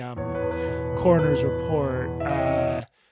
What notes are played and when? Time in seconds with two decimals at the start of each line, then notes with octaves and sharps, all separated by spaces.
0.17 E2 C#5
0.35 B4
0.42 E2
0.51 B4
0.68 B2
0.93 E2
1.19 E2 B4
1.45 B2
1.70 E2
1.96 E2
2.20 E3 E5
2.29 D#5
2.38 C#5
2.46 C#3 D#5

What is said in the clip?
um coroner's report uh